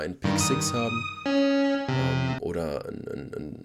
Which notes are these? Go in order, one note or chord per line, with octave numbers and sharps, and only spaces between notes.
G2 D#3
D#6
C#4
C3